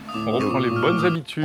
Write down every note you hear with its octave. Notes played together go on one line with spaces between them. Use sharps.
D#6
A2 D6
C4
C#6
A#2 D6
A#2
F6
A2 D6
D#6